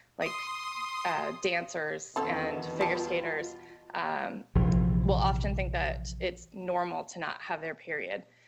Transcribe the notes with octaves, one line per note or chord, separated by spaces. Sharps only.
C6 D#6
E2 B2 D#3 C4 A4 A5
G3 F4 A5
A#1 C3 E3 F3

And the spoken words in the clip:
like uh, dancers and figure skaters um, will often think that it's normal to not have their period.